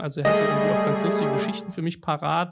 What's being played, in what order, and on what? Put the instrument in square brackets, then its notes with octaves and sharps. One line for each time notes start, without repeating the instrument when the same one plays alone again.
[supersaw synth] G3 A3 G#4 [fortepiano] D#5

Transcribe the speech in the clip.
Also er hatte irgendwie auch ganz lustige Geschichten für mich parat.